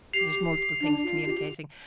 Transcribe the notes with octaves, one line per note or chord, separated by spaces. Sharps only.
G4 C7 F7
D4
F4
G4